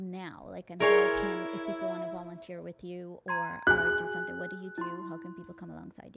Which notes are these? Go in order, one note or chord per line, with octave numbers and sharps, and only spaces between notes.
E4 G#4 A#4 C#5 D5 G#5 C6
A#5 C6 G#6
F#4 G#4 G#5 F#6
E4 C6